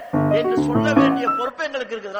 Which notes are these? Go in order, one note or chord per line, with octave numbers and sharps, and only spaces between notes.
G1
D#5
F#4
D2
A2
A1
F#5
E6